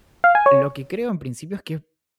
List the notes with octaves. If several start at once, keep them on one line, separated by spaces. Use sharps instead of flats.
F5
G#5
C#5